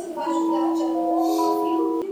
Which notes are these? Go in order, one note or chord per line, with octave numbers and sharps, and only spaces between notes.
A#5
E4 B5
E4
A#5
E4
E4
C5 F5
E4
F#5
G#4
B5
G#4
E4
A#4